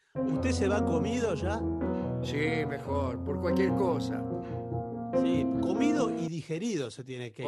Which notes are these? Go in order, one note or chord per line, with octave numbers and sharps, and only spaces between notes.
C#3 C4
F2
B3
F2
A#3
F#3
C#3
G#3
E2
E3
F#3 B3
B2
B2
A#3
C#3
F2
F2
F#3
F#3 C4
A#2
A#2
A#3
F3
A#2
A#2
A#3
F3 C4
A2
A2
A#3
E3